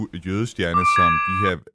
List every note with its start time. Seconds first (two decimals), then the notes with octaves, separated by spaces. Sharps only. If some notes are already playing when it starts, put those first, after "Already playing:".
0.74 D6
0.81 D7
0.89 D6
0.96 G#6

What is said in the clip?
jødestjerne, som de her